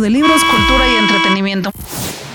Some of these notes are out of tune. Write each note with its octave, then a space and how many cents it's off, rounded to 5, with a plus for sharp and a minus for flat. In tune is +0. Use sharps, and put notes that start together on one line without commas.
E4 -5 C#6 +5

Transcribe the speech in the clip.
de libros, cultura y entretenimiento.